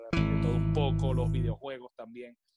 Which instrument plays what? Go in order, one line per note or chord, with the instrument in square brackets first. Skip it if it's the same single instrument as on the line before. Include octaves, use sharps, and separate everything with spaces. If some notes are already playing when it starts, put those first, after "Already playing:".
[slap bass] G#1 E3